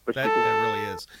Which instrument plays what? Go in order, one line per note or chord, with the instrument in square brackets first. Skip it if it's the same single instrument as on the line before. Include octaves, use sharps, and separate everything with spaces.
[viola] A4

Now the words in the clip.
But that that really is.